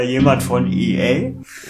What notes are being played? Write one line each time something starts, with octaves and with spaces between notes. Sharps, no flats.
F#2 C3 F#3 C4